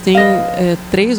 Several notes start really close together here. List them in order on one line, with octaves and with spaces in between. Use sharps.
F5 D#5 B4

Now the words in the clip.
tem é, três